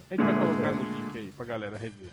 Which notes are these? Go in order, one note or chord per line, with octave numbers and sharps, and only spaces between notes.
A#2 D3 G#3 A3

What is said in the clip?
A gente vai colocar certo. no link aí pra galera rever.